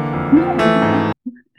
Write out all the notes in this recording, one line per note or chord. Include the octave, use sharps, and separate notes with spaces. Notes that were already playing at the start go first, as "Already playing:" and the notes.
Already playing: D3 E3 A#3
F2
F3
E3 A3
G#2